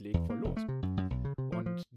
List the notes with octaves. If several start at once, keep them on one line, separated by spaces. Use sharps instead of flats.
E2
A#3
F1
A3
C3
F#2
F#2
B1
C#3
C3
F3
F3